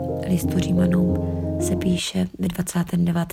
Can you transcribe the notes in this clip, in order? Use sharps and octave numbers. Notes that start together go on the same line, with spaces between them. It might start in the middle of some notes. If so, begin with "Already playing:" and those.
Already playing: F2 C3 D#3 C5 F5 G#5
A#4 D#5
F2 C3 D#3
G#4 C5
D#4 G#4
F2 D#3
D#4
F4
D#3 D#4